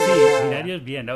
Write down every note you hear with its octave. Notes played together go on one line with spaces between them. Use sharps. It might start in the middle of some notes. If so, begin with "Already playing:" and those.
Already playing: A4 C5